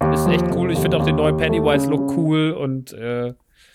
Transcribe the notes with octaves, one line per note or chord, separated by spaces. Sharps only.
D#2
F3
F1
D#2
D#2
D#2
A3
C#3
C#3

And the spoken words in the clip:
ist echt cool. Ich finde auch den neuen Pennywise-Look cool und äh,